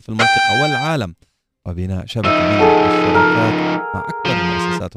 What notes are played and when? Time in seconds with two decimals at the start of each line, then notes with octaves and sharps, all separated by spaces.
0.19 G5
2.25 F3 D#4 E5
2.58 G#4 A4 F#5
3.15 A#4
4.25 F3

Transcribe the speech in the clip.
في المنطقة والعالم وبناء شبكة من الشراكات مع أكبر المؤسسات